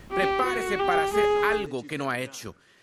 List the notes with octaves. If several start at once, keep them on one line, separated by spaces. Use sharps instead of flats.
G4
F#4
G4
G#4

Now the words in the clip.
Prepárese para hacer algo que no ha hecho,